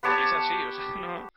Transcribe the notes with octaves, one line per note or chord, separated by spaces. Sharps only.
B3 G4 C#5 A5